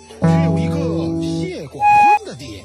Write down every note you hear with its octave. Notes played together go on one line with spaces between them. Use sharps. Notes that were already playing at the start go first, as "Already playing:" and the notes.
F#2 E3
G#5